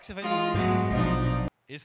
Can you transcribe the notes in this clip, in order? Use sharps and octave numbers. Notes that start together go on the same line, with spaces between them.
G#3 F4
G#2 F#3 G#3 A3 B3
A#1 B2 F3 F#3 D4 D#4